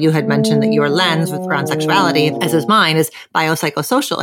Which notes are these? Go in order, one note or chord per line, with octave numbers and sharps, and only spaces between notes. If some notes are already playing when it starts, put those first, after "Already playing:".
A3
F#3
F#3
D#3
C#3
A#2